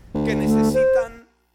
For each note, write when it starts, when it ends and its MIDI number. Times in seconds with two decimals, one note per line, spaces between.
0.14 0.83 38
0.45 0.69 57
0.74 1.00 72